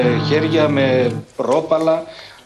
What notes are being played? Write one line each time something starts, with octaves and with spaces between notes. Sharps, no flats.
A2 D3 D#3